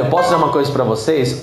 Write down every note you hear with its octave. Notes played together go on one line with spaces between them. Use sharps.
C5
F#5
C#6
B5